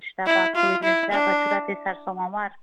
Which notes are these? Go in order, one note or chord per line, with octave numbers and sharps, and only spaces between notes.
E4
F4
E4
D4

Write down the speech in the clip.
شده به کووید 19 به صورت سرسام